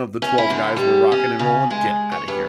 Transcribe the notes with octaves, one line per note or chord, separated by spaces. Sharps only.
C#4
E4
D3
G3
C#4
C#3
G#3
C#5
G2